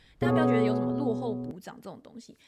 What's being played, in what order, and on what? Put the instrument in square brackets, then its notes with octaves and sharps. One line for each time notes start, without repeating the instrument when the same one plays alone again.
[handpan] B2 B3 G#4 A4 C#5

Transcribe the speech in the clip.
大家不要觉得有什么落后补涨这种东西。